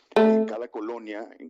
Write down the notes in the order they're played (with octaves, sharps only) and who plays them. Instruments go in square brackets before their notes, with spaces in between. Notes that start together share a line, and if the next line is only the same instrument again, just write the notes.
[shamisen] A3